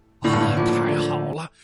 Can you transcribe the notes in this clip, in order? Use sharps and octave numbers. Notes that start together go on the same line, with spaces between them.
A2 D3
G2
A2
F3 A#3
D3